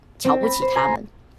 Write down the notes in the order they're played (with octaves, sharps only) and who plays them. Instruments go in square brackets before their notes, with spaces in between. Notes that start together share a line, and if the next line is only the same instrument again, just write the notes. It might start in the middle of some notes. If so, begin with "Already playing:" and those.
[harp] C4
B5
C5
G#5 A#5 C6